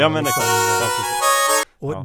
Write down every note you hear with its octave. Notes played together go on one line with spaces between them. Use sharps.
F#5 C#6
F#4 A#4
B4
G#5
C#5 D#5
D#4 A4 C#5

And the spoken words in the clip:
Ja men liksom, exakt. eh, Ja precis. Och Ja.